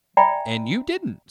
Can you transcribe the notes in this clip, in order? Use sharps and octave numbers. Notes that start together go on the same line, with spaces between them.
D5 E5 G5 G#5 A#5 B5